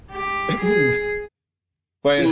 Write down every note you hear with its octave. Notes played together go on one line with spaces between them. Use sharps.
G4
G#4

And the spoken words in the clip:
pues.